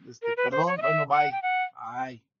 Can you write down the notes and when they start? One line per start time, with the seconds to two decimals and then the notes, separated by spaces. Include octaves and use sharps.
0.23 A#4
0.37 B4
0.52 C5
0.67 C#5
0.78 D#5
0.82 E5
1.12 F#5
1.32 G5
1.42 F#5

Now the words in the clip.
este, perdón, bueno, bye, bye.